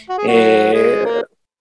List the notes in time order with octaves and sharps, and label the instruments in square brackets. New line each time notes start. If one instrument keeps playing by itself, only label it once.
[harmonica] F#4
G#4
F#3 F#4
G#3 G#4
A#3 A#4